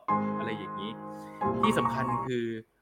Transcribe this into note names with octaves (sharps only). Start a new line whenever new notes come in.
G#2 D#3 G#3 C4 G#5 C6
C2 A#2 G3 C4 G#5 C6
A#5 C#6
A#5 C#6
G#5 C6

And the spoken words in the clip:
อะไรอย่างนี้ที่สำคัญคือ